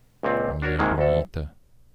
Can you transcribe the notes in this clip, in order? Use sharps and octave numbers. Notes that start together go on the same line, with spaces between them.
C#2 A#2 C4
D4 F#4 A#4 C#5
G#2 C3 D#3 G#3 A#3
D2 A4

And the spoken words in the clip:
a menina bonita